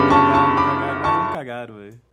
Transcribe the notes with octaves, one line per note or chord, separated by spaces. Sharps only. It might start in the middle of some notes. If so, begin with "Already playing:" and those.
Already playing: F#2 C#3 G3 B3 D4 B5 D6
A5 C#6
A5 C#6
B5 D6
A5 C#6